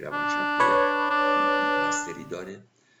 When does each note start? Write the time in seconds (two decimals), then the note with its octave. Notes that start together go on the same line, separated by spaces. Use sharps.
0.12 D4
0.60 B4 C#5
1.10 D4